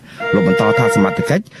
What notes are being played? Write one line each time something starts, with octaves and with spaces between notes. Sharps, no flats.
A#4 F5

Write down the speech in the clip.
លោកបន្តថាសមត្ថកិច្ច